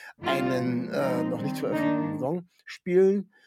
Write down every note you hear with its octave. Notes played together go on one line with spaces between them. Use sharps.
D3 G3 C4 F4
A#2 F3 G#3
F3 G#3 C4 D#4
D#3 G3 C4
D#3 A#3 D4 D#4